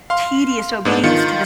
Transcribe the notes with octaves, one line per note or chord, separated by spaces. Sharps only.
F5 C6
G#2 B3 D4
D#3 F4 C#7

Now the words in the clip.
tedious obedience to the